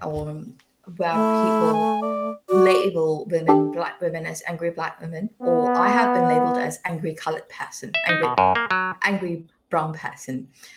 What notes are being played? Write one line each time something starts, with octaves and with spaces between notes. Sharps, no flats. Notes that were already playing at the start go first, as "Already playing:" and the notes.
A3 E4
G#5
D5
F#4 D5
D4 G4 A4
B3
E5
D#4
B2
F#2
A#3
F#3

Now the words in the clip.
Or where people label women black women as angry black women or i have been labeled as angry colored person angry angry brown person